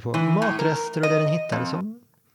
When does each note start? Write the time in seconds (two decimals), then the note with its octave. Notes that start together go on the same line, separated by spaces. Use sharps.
0.14 E3
0.42 A2
0.59 A#4
1.03 D#5
1.52 F2